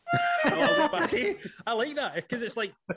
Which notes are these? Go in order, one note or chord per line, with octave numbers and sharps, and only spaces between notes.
F5
D#5
D#5
D5